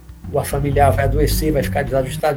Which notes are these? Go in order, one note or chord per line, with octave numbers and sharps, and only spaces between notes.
F2
A1
F#1
G#1
F#3
G2
D#3